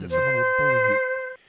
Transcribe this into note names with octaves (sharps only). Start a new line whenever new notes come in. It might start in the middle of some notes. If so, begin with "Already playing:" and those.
C5